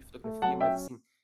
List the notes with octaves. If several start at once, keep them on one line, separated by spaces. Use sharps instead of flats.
A3
F#3 F#5 A5
C#4 E5 G5